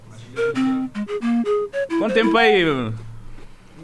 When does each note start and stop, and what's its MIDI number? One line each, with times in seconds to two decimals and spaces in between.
0.37 0.50 70
0.55 0.85 60
0.95 1.03 56
1.08 1.17 68
1.21 1.41 58
1.45 1.64 68
1.73 1.83 73
1.90 2.01 64
2.08 2.21 72
2.22 2.34 64
2.37 2.53 78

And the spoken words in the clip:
Acho que já deu já. Quanto tempo aí?